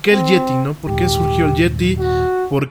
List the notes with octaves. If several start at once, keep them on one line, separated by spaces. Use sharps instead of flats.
C4
D#1 G#2 G4
F#4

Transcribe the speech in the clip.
qué el Yeti, ¿no? ¿Por qué surgió el Yeti? ¿Por